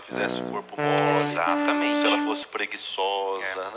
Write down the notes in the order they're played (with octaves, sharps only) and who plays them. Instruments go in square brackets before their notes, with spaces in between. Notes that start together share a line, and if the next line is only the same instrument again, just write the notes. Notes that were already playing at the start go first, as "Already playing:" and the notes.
[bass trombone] B1
D3
D4